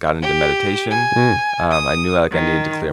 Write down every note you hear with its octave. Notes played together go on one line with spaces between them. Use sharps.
G4
G#5
D#6
D#3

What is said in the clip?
got into meditation. Mm. Um, I knew like I needed to clear